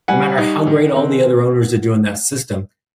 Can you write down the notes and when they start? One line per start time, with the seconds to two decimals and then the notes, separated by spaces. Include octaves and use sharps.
0.08 G3 F#5 G#5
0.38 D#4
0.67 D#3
0.96 C4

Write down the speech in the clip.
No matter how great all the other owners are doing that system,